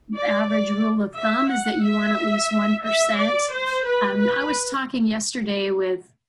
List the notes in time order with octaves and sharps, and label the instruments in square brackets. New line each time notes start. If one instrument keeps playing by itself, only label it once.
[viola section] D5
D5
E5
F#5
E5
E5
D5
C5
B4
B4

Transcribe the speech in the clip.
average rule of thumb is that you want at least 1%. Um, I was talking yesterday with